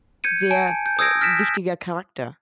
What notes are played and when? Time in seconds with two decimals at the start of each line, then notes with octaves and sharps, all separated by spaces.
0.24 G6 G#6 C#7 D#7
0.51 G#5 A5 D7
0.86 G6
0.99 D#6 E6 G6 G#6 A#6 D7
1.21 F6 A#6 B6 D7 E7